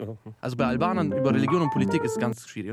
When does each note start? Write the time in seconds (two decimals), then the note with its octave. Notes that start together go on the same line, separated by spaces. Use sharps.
0.58 D#2
0.79 A3
0.93 G2
1.11 C4
1.29 A2
1.48 C#6
1.65 A5
1.76 G2
1.89 A#4
2.01 A4
2.15 A3